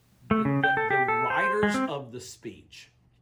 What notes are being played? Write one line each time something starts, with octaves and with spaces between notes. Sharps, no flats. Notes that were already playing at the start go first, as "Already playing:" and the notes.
A3
C#3
G5
A4
G4
A4
C5
G#3
C4